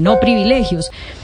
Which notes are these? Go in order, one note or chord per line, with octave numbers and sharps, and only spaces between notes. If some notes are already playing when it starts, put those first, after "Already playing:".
C5 F#5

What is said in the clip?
no privilegios.